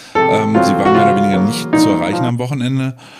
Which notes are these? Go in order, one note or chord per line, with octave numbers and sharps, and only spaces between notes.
C3 A4
F#3 C4 F4
F#4
C#3 F4
F#3 A#3
A#2 D#4
F3